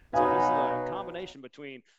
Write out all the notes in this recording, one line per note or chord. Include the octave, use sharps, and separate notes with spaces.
B2 F#3 B3 D#4 F5 G#5